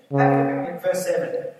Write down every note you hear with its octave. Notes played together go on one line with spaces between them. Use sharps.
C#3